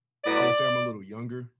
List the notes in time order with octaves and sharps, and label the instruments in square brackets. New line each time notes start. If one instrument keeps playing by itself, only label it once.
[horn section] A2 F#3 B3 D5